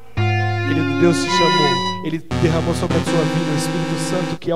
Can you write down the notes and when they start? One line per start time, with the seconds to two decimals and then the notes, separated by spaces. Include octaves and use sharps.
0.18 G#2 F4 F#5
0.64 C#4
1.29 F#3 B5
2.31 F2 B2
2.90 F#2 C3 F3
3.06 D#3 E3 C4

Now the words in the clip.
Querido, Deus te chamou, Ele derramou sobre a sua vida o Espírito Santo, que é